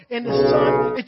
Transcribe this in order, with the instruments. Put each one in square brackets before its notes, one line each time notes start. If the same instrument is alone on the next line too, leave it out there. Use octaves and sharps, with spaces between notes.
[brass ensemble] B1 C#3